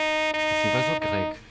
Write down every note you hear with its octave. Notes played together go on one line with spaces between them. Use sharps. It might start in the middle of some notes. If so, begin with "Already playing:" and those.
Already playing: D#4
D#4
D#4